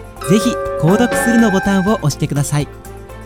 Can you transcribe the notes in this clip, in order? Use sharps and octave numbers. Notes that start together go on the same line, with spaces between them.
G4 C#5 D#6
F#3 G5
F3 C#4 A4
G#5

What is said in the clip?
ぜひ購読するのボタンを押してください